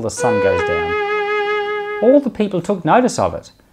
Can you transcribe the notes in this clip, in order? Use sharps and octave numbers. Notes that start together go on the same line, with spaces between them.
B4
G#4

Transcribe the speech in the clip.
the sun goes down. All the people took notice of it,